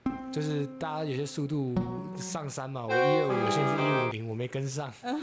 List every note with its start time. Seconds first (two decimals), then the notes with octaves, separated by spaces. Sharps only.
0.06 C4
1.76 F#3
2.90 F#4 C5 G5
3.29 E3 G3 G#4
3.77 D#3 A3 D#4 G4 G#4 C5